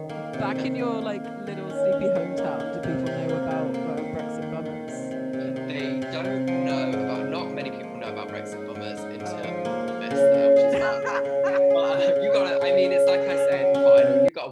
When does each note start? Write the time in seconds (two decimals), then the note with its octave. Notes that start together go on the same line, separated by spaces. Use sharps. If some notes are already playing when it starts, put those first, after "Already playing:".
Already playing: D#3
0.09 A#3
0.33 C3
0.55 D#3
0.79 A#3
1.01 A#3
1.24 A#3
1.47 D#3
1.70 C#4
1.92 C#4
2.15 D#3
2.38 A#3
2.60 A#3
2.83 C3
3.06 C3
3.29 A#3
3.51 C3
3.74 A#3
3.97 D#3
4.19 A#3
4.42 D#3
4.65 D#3
4.88 C3
5.11 C3
5.33 C3
5.56 C3
5.79 C3
6.02 C3
6.25 C3
6.47 F3
6.70 D#4
6.93 G#2
7.15 D#4
7.38 F3
7.60 A#3
7.83 F3
8.06 G#2
8.28 G#2
8.52 D#4
8.75 G#2
8.97 D#4
9.20 G#2
9.43 F3
9.65 A#3
9.88 A#3
10.11 C#3
10.34 C#3
10.56 G#4
10.79 G#4
11.02 C#3
11.25 C#3
11.48 F#3
11.70 G#4
11.93 C#3
12.16 C#3
12.39 C#4
12.61 C#3
12.84 C#4
13.07 G#4
13.30 C#4
13.52 F#3
13.74 C#4
13.97 C3